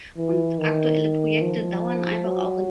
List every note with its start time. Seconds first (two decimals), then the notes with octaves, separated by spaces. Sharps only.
0.17 E3
0.59 D#3
1.42 F3
2.24 F#3